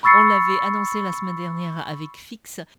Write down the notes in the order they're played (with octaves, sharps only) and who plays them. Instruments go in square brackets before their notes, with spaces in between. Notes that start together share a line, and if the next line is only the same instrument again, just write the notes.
[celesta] B5 C#6 E6 A6 C7 C#7